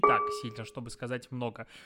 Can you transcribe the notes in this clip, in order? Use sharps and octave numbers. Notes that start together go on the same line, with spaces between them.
G#4